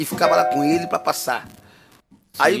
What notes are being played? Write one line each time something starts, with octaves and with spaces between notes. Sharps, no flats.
F4 C5 D#5 F#5